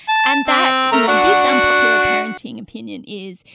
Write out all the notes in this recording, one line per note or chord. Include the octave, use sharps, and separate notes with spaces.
A5
C4
A3 A#4 A#5
D4 F#4 F#5